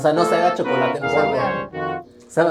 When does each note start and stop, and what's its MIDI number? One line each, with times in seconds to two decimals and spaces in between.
0.16 0.53 57
0.16 0.53 58
0.16 0.53 69
0.65 0.92 59
0.65 0.92 61
0.65 0.92 65
0.65 0.92 66
0.65 0.92 70
0.65 0.92 71
1.02 1.31 40
1.02 1.31 68
1.02 1.31 70
1.02 1.31 77
1.38 1.63 31
1.38 1.63 37
1.38 1.63 55
1.38 1.63 61
1.38 1.63 72
1.38 1.63 73
1.73 1.96 41
1.73 1.96 51
1.73 1.96 65
1.73 1.96 66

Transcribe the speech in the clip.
sea, no sabe a chocolate en polvo. Sabe Sabe